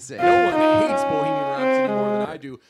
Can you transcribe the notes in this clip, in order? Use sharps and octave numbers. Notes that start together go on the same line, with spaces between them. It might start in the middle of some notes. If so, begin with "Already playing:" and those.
F4
D#4
C#4
C4
G#3